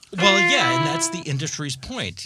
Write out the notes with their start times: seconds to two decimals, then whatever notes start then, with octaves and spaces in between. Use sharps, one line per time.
0.18 F4
0.58 E4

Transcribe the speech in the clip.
Well, yeah, and that's the industry's point.